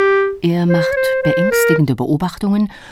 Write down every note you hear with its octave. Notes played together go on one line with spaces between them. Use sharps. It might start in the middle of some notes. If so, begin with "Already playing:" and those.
Already playing: G4
C5
C#5
C5
C5
A#4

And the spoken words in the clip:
Er macht beängstigende Beobachtungen